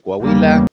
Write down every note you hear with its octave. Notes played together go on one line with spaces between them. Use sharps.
E2 C#3 G3 A#3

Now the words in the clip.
Coahuila.